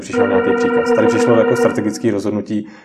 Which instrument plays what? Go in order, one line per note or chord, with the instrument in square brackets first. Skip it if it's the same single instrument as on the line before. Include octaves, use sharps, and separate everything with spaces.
[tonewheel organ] B3 A#4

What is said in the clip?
přišel nějaký příkaz. Tady přišlo jako strategické rozhodnutí,